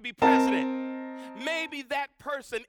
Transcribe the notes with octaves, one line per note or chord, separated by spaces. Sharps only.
C4 A#4 D#5 A5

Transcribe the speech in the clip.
be president, Maybe that person